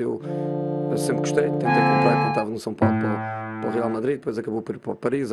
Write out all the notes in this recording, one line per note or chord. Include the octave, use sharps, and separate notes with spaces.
D3 F3
D3 A#3 C4 G#5
A2